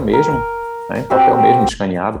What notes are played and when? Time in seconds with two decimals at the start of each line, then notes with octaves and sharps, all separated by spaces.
0.13 A#4
1.10 C4 F#4 G4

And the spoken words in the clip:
mesmo, né, em papel mesmo, escaneado,